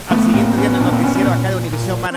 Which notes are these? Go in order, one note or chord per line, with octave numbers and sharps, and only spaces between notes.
A3 B3
A2 A#3 C4
B3 C#4
C#4
A#2 C4 D4
A#3 C4
B3 C#4
B3 C#4
A#2
A#2